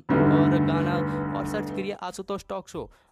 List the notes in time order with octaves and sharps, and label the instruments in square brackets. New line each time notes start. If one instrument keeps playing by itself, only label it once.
[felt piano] B1 E2 G2 D3 G3 A3